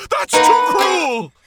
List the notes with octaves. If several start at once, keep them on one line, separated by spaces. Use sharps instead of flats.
A#3 D#4 F#4 B4
C4 F4 G#4